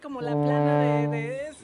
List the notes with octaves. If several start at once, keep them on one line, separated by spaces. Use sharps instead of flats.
D3